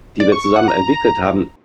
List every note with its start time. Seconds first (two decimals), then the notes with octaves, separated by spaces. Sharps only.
0.20 D5
0.32 C#6
0.44 C#6
0.56 F#5
0.68 A#5